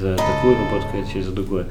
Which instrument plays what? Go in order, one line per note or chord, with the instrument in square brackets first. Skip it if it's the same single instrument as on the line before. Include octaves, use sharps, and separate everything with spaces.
[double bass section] C#2 G#2 C#3 [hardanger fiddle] A4 [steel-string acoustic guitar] D#5 [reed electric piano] A#5 B5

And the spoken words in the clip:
за такую работу, какая-то часть за другую.